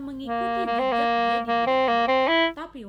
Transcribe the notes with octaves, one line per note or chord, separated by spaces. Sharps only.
A#3
A#3
C4
A#3
A#3
C4
A#3
C4
E4